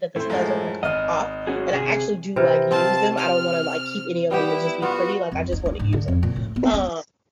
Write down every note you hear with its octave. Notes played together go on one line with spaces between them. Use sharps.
A2 A3 C4 C5
F#2 F3 G#3
G#1 D#5 F6
C#4 F#4 G#4
C3 G#4
C3 E3 A#4
C4 F5 A5
F6
G3 B3 E4 G4
B3 F4 F#4
F2
D#4
D4
G#2
D3
F2
A#2
A2
B3
C#4